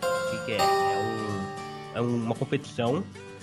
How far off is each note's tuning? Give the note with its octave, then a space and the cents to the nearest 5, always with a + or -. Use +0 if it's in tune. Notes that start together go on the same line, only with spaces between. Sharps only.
C5 +0 F5 +0
G4 +0 D#5 +5 A#5 -20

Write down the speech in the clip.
O que, que é? É, um, é uma competição